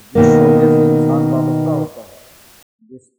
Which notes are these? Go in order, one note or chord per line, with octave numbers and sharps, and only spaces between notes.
B2 D#3 A#3